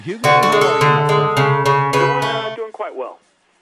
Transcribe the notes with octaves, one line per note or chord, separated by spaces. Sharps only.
D3 F#4
F#4
G#3
A4
D3
G#3
C#3
C#3
C#3 B4
A3